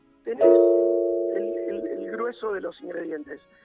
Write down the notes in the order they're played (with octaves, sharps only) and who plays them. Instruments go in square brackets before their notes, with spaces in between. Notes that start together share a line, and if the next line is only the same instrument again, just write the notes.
[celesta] F4 A4 A#4 C#5 E5